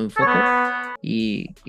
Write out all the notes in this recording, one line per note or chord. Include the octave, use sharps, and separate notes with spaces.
A4
C#5
B3